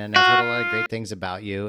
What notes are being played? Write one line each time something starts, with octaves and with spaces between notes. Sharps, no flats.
F4 F#4